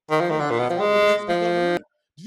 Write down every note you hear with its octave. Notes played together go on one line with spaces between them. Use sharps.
D#3
F3
D#3
D3
A#2
B2
F3
G#3
F3